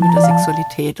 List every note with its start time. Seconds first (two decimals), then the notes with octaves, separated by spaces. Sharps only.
0.02 A5
0.09 A#5
0.17 D5
0.24 F5
0.31 A5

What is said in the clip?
mit mhm. der Sexualität?